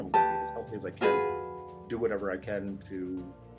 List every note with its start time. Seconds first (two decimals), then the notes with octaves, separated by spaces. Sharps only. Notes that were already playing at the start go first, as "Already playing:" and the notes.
0.14 G4 B4 A5
1.01 F4 F#4 G#4 B4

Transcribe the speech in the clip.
I'm going to be as healthy as I can, do whatever I can to